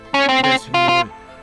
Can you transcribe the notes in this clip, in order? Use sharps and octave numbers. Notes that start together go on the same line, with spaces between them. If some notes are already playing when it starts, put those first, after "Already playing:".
C#4
C4
C4
F4
F4